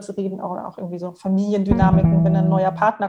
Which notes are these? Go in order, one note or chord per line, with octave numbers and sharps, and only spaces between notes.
A#3
F3
E3
E3